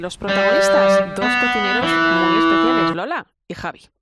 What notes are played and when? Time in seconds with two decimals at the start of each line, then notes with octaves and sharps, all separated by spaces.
0.28 G3
1.22 B3
1.82 E3